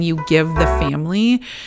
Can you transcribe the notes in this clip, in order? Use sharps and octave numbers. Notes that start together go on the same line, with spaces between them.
B4
C2 A3 F#4 C#5